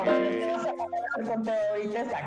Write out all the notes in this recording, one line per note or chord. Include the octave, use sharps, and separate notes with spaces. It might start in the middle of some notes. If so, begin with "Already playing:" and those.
C4 F4 D#5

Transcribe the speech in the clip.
bueno, está